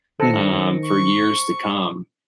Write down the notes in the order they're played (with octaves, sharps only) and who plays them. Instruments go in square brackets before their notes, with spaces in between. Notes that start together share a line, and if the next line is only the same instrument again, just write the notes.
[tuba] D#3 [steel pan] A4 [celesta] C5 A#6 C#7
[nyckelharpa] C#6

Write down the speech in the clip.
mm-hmm. um, for years to come